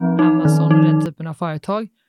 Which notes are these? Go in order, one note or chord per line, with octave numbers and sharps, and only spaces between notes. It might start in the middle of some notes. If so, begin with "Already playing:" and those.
Already playing: F3 C4 D#4
D#4
D#3
D#4